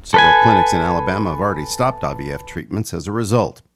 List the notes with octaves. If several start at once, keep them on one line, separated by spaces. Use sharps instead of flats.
A4 B4 G#5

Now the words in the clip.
Several clinics in Alabama have already stopped IVF treatments as a result.